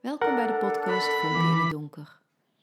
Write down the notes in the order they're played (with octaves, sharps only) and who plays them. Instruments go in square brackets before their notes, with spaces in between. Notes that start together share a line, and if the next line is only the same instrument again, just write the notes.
[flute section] D4 A4 [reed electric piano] A#4 F#5
[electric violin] B5
[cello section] E3 [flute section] D6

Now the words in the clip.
Welkom bij de podcast Vonken in het Donker.